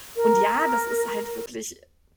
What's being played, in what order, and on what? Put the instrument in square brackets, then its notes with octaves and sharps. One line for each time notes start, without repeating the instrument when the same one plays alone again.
[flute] A#4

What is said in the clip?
Und ja, das ist halt wirklich,